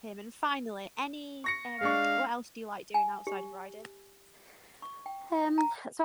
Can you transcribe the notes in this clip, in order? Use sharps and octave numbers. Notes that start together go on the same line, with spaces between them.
C#6 A#6 C#7
G#3 D4 F5 C#6
G#5
G4
C#6
G5
A#5